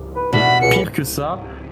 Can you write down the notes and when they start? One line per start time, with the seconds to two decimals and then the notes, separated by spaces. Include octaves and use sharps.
0.15 B4
0.33 E2 B2 D3 A3 D4 B5
0.61 C#2 C#7